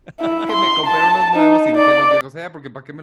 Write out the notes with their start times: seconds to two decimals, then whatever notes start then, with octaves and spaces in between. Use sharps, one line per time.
0.20 E4
0.52 C6
0.86 A5
1.36 D#4
1.76 D5